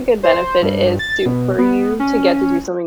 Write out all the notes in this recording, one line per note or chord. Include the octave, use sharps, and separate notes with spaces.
C5
G2
A6
B2
B3
C#4